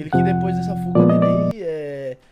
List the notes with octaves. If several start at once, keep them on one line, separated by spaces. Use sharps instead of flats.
F2 C3 F3 F#5
A#2 F3 G#3 B3 D5
D#5
D5